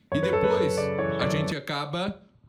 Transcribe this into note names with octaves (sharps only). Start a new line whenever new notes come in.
F#2 C#5
B4
F#2 A4
B4
F#2
C#3 D5
E3 C#5
F#2 D5